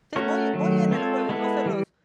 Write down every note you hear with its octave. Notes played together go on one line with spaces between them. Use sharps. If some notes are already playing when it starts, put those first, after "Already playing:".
A3 C#4 F#4 A#4 C#5
D#3 F#3 A3
G#3 C4 F4 A4 C#5
G#3 B3 E4 A4
E3 G3